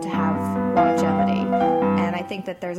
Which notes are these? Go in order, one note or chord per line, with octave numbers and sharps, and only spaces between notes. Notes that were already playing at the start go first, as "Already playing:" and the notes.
Already playing: E3
G2
G2
B3
E3 F5
G2
G5
G2 F5
B3
F5
E3 G5
G2